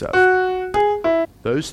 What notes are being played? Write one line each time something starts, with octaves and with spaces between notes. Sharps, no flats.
F#4
G#4
E4